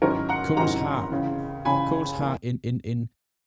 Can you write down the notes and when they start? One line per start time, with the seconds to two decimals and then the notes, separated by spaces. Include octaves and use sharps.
0.02 G#2 D#3 F#3 C#4 E4 A#4 C#5
0.29 F#5 A#5
0.56 G#2 D#3 F#3 C#4 E4 F#5 A#5
1.11 C#2 C#3 E3
1.65 C#2 C#3 E3 G#5 B5
2.20 E3 A#3 E4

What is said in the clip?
Coles har, Coles har en, en, en,